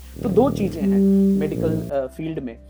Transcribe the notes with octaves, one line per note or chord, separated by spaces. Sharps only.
D#1
G3
A#1